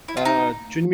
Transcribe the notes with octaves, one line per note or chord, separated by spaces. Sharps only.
E4
F4
D#4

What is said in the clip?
어, 주님